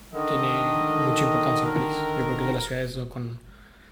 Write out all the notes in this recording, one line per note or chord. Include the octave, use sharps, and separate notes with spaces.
D3 D#3 D#5
A#4